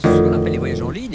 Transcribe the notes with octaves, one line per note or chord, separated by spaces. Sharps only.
F2 A2 D3 D#3